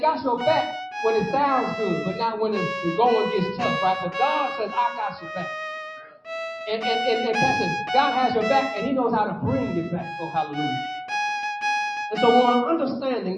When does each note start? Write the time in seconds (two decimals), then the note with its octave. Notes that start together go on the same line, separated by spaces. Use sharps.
0.39 F#5
0.93 G#5
1.47 E5
2.53 C#5
3.06 B4
3.59 C#5
4.13 C#5
4.67 C#5
5.20 D#5
6.27 E5
6.81 F#5
7.34 G#5
7.87 F#5
8.42 E5
9.48 E5
10.01 G#5
10.55 F#5
11.09 G#5
11.62 G#5
12.16 F#5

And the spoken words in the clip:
got your back when it sounds good, but not when the, going gets tough, right? But God says, I got your back. And, and, and, and Cat says, God has your back and he knows how to bring you back. Oh, hallelujah. And so we're understanding